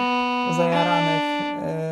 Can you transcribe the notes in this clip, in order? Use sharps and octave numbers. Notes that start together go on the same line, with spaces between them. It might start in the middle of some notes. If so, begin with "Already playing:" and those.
Already playing: B3
D4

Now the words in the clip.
zajaranych